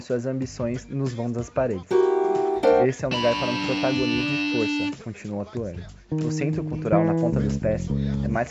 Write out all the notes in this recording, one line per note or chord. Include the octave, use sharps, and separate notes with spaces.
A#3 E4 F#4 G4
A3 D4 A#4 C5 F#5 G5
D4 B5
D#3
E3
C#2
F1
C#2